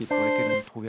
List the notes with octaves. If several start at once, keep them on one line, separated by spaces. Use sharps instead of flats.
D4 C5
C5